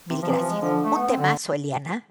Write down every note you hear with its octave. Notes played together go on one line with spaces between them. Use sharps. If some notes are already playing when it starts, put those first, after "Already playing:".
C3
F3
C3 E3
F3
G#3
D3 F3
A3
B3
C4
D3